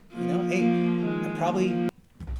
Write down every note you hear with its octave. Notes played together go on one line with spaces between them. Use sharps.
F3 A#3
F3 A#3
D#3 G#3
F3 A#3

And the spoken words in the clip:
You know, hey, I probably